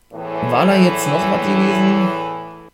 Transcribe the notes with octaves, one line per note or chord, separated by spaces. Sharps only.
E2 A2 E3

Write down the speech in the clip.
War da jetzt noch was gewesen?